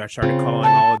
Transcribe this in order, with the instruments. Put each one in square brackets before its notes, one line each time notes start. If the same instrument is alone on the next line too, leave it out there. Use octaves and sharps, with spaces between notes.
[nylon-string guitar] C#3 C4 F4
[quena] A5